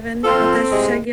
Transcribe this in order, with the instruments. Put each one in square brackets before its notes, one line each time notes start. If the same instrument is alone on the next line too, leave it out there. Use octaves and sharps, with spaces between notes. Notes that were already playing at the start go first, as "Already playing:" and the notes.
[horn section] F3 F4 [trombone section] C4 [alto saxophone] A4
[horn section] A2 C3 G#3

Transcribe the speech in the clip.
venni a társasági